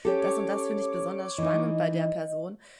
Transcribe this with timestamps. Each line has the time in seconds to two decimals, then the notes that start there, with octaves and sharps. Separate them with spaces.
0.05 C#4 G4 A4 C#5 D6
1.38 E3 D#4 D#5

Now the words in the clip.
das und das finde ich besonders spannend bei der Person.